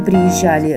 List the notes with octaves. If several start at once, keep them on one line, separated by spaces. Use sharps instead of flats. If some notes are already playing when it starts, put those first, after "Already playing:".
Already playing: D#3 A#3
F#2 F5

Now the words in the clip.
приезжали